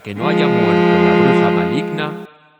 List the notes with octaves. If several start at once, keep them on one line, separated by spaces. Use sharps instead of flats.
F3 G#3